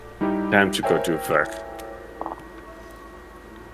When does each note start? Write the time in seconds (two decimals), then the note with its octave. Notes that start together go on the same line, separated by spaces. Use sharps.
0.21 G3 D#4 E4 G4
0.83 A#4 C5 C#5 E5 G5 G#5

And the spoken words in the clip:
Time to go to work.